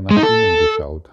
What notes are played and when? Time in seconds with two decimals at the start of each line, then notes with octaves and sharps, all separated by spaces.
0.11 G#3
0.17 D#4
0.23 A4